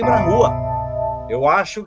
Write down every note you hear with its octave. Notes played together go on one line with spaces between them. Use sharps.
G1 C2 B2 D#5 E5 A5